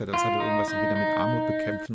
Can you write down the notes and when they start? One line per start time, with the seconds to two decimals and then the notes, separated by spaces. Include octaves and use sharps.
0.14 F4
0.40 D#4
0.68 D#4
0.95 D#4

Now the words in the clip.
hat, aber es hatte irgendwas entweder mit Armut bekämpfen